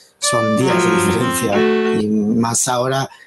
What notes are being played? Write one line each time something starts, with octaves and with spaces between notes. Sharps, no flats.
D5
F3 F#3
C4
A3 F#4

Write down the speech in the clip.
son días de diferencia y más ahora